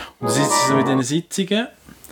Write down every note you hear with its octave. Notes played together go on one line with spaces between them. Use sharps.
A2 F#3 G#3 B3 G#4
G#3 D#4 F4
D5 A#5 B5 D6
G#2 C3 D#3 A3
C4 F#4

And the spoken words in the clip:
Und dann sitze ich so in diesen Sitzungen